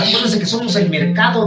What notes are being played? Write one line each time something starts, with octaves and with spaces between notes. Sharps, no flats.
A3
F3
F3